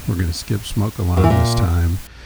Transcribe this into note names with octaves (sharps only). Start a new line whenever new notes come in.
F#2
E3
A#2